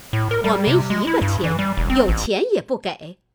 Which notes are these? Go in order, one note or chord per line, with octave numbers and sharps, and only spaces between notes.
A2
A#4
G3
C3
G#3
E4
G2
E3
G3
E1
C4
A1